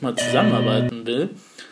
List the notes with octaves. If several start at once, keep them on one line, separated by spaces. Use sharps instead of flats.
B2 D5 D#5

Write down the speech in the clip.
mal zusammenarbeiten will.